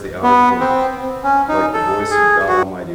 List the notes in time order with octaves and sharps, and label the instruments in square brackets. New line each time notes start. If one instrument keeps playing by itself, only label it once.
[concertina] B3
C4
C#4
D#4
A4
G#4
F#4